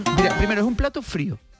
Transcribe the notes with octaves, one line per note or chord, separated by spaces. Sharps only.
F4
G4
D#4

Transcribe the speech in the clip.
Mira, anda. primero es un plato frío.